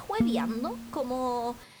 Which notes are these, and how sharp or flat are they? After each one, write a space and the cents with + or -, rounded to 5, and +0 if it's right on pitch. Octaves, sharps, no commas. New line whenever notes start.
A#3 -10